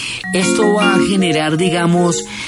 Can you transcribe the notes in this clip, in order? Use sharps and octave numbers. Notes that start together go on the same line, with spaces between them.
F#3
A#3 C#4 F4 C5
F#3
A#3 C#4 F4 C5
D#4
A#4 F5
D#4
A#4 F5
G#3
D#4 F#4 A#4
G#3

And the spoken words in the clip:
esto va a generar, digamos,